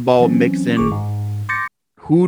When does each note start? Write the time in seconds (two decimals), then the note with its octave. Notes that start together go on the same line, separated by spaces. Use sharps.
0.20 E3 F#3 C4 C#4
0.77 G#1 D#3 G#4 C#6 D6
0.92 G#2
1.49 C6 D6 G6 A6 A#6 C#7